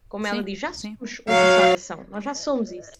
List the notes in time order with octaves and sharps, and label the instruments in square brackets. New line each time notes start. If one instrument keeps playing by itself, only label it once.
[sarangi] F#3 [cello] F5